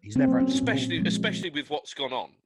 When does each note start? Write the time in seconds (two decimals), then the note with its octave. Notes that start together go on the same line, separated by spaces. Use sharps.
0.16 C4
0.28 F#3 A#3
0.40 C#4
0.63 A#2
0.98 F3 G#3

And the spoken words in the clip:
He's never actually especially especially with what's gone on.